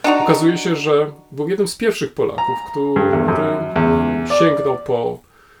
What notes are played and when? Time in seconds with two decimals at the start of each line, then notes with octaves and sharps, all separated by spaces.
0.04 D4 D#4 F#4 A#5
2.38 A#5
2.96 G2
3.13 E2
3.28 F#2
3.76 E2
4.30 D5